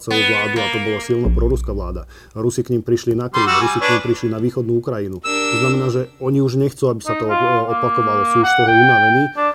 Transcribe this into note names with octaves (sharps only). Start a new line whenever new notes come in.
B3
A#3
A#1
G3 C6
G3 F#4 E6
G3 G#5
D4 B4 C#5
D4 G4 A#4 E6
D#4
F4
A#3
F#5
G5
D4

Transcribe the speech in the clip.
celú vládu a to bola silno proruská vláda. Rusi k ním prišli na Krym, Rusi k ním prišli na východnú Ukrajinu. To znamená, že oni už nechcú, aby sa to opakovalo, sú už z toho unavení